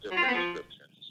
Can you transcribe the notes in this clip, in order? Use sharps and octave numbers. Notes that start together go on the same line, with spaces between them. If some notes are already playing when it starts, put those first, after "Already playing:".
F#3
F4
C4
B3
F3